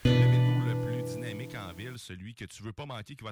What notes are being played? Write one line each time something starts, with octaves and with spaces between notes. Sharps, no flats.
B2 E3 D4 B4